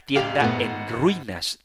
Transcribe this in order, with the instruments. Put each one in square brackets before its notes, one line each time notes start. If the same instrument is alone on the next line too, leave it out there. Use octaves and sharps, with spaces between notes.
[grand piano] D1 F7 [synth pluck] G4 F5
[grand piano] G#1 F#5 [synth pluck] A#2 A3 B3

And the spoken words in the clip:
tienda en ruinas